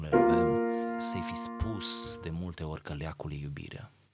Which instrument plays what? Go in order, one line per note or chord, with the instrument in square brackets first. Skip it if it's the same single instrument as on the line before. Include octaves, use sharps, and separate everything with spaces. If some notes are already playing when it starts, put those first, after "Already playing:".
[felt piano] A#3 F4 A#4 F5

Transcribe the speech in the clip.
le avem să-i fi spus de multe ori că leacul e iubirea